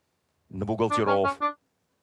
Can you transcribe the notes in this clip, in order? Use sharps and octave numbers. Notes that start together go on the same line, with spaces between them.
D4
C#4
C#4
D4